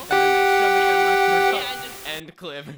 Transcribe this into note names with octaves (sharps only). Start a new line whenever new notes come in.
G4 F#5